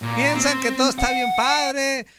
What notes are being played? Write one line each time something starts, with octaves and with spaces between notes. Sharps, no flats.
A#2
C4
F#5